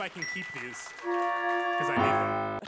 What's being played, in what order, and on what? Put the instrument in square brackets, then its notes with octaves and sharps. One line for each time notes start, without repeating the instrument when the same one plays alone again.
[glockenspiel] B6
[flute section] F4 C#6 G#6 [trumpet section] D5 A#5
[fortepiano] G#1 G5